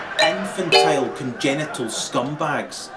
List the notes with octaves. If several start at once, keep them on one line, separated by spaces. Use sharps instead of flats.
D#5 E5 D7 F#7
G4 A#4 D5 F#5 G#5 F#7